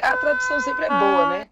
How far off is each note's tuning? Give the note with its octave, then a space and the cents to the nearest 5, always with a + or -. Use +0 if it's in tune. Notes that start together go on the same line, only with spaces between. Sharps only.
B4 +45
C#4 +35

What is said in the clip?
A tradução sempre é boa, né?